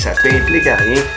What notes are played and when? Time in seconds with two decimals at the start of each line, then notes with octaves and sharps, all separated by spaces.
0.17 G#6
0.48 D#7
0.79 G#6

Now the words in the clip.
Ça t'implique à rien.